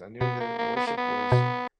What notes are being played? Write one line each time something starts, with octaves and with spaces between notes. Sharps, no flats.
B2 B3
A#3
A#3
B3
A#3
B3
B2